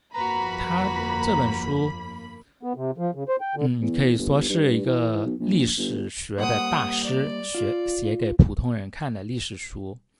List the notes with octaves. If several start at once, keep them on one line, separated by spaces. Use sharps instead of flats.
G1 F2 A#3 F#4 B4 A#5 B5
B3
C3
F3
C#3
C5
G5
D3
E2
G1
G2
E3
B1
A#1
G1
G3 A#3 C5 F#5 D#6
D5
F4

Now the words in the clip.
他这本书，嗯，可以说是一个历史学的大师学写给普通人看的历史书。